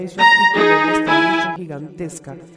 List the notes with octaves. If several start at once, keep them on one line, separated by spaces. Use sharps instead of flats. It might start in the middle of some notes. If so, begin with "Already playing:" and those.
A#5
D#4 G#4
E4 G#5